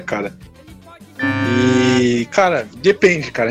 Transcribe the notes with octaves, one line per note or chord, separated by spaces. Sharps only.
G#2 C3 C#4 G5 A6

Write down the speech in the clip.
cara? E, cara, depende, cara.